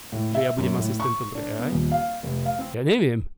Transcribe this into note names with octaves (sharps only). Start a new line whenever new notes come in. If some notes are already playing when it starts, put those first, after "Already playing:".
A2
E5
F#2
A2
C#6
D4
B3
D#1
F5
F1
F5
C4